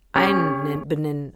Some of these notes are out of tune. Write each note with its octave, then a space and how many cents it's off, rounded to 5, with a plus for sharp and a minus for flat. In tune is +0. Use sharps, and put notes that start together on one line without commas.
C#4 -10 G4 +35 C#5 +30